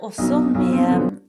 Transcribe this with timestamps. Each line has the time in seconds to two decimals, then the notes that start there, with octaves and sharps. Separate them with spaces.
0.18 B1 B2 D#4
0.55 B1 D#4
0.59 B2
0.72 C4
0.83 C4
0.91 D3 F3 B3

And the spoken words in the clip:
også med,